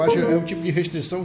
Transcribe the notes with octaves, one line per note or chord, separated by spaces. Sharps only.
A#4
D4
C4
A#3
E4